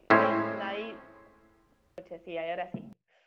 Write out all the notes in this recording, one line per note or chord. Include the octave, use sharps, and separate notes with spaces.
A2 G#3 C4 C#4 E4 C5